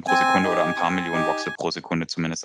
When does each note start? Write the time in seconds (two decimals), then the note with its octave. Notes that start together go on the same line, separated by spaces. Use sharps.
0.08 C4 G#5
0.43 D#4 G4
0.78 C4
1.12 D#4 G4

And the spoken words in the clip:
pro Sekunde oder ein paar Millionen Voxel pro Sekunde zumindest.